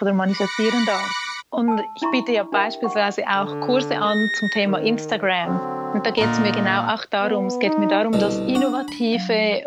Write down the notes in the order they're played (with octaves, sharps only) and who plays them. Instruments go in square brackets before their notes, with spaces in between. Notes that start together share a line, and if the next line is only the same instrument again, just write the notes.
[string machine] B5 D6 F#6 A#6 C#7
[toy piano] A5 E6
D4 E4 E5 A#5 C6 C#6
D4 G4 A#4 E5 G5
F#5 C#6
[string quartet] D3
A#6
D#3
[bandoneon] D3 F#3 C4
[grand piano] A#2 A#5 [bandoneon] D3 D#5
[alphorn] B3
D#4
[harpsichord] C2 B2 D3
[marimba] D4 [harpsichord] F#4
[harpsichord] B5
[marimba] F#3 F5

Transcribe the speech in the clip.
oder manifestieren darf. Und ich biete ja beispielsweise auch Kurse an zum Thema Instagram. Und da geht es mir genau auch darum. Es geht mir darum, dass innovative